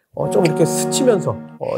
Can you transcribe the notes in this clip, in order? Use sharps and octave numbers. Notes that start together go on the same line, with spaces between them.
D#3 F#3 A#3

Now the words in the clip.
어, 좀 이렇게 스치면서 어,